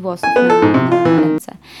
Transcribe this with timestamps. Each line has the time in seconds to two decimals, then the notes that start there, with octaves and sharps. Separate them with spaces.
0.23 G#5
0.36 B3
0.50 A4
0.62 G#2
0.74 C3
0.92 F4
1.05 E3
1.18 D#3